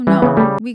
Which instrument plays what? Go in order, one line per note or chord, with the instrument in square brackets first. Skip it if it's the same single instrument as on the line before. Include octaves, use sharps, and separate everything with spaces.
[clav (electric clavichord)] E3 [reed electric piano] G3
[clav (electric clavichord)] C#3 [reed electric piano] B3
[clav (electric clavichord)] G3 [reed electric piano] A3